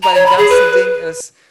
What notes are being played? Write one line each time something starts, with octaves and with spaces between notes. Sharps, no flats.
A#5
C#5
B5
G#4
B4